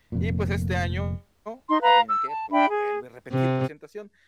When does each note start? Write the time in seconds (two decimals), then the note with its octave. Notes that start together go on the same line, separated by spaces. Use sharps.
0.12 F1 F2 A#2
1.69 D#4 C6
1.81 B4 F5 A#5
2.08 E6
2.28 A5
2.51 D4 E5 G5 B5
2.68 G#4
3.32 C3